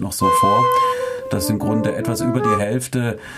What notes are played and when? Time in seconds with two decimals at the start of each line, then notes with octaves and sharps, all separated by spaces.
0.21 B4 C6
0.41 B4
0.61 B4
0.80 B4
0.99 C5
1.19 C5
1.38 D4
1.58 D4
1.77 C5
1.98 E4
2.17 E4
2.37 G#4
2.44 D6